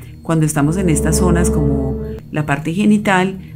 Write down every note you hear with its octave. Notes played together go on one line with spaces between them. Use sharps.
C#2 A3